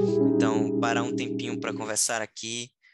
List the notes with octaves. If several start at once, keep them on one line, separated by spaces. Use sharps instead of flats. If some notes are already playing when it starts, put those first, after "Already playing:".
Already playing: A#2 G3 G4 G#4
E4
C#4
D#4